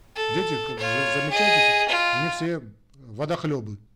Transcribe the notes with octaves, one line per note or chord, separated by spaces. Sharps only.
A4
F4 C#5
G#4 D#5
F4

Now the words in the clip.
дети, как вы замечаете, они все водохлебы.